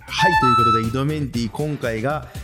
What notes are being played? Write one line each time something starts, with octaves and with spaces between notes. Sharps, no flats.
A5
A5
E6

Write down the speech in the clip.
はいということで井戸メンディー今回が